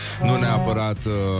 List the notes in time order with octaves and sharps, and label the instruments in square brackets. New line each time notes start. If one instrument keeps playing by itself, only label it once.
[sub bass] C3 [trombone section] F#3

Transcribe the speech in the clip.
Nu neapărat uh,